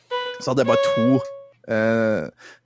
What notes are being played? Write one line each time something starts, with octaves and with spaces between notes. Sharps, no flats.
B4
C#5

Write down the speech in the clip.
Så hadde jeg bare to eh,